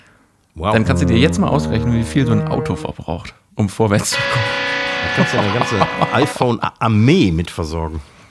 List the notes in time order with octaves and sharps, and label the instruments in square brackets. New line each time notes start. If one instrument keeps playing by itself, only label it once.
[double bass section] F2
D#2
D#3
[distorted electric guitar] B3 C#4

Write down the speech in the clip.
Wow. Dann kannst du dir jetzt mal ausrechnen, wie viel so ein Auto verbraucht, um vorwärts zu kommen. da kannst du ja eine ganze iPhone-Armee mit versorgen.